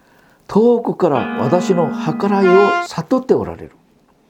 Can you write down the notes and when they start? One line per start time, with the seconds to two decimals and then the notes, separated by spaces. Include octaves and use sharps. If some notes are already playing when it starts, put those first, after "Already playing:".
1.15 G#3 A#3 B3
2.43 F4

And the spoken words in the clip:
遠くから私の計らいを悟っておられる。